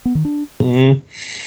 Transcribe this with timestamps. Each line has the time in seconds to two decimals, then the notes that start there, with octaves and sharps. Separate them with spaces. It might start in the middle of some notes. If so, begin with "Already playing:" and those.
0.05 B3
0.15 D#3
0.25 D4